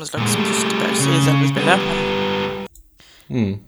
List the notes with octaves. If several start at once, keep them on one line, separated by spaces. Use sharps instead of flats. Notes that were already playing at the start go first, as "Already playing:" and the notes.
A#2 G#3
G3 A3
C#3
G3 B3